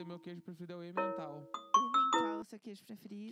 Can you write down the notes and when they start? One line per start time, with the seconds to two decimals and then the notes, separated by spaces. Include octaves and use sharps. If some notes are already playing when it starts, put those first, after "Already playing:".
Already playing: E4
0.97 E4 A#4 C#5
1.54 D#6
1.74 C#6
1.94 E6
2.13 E4 B4 D#6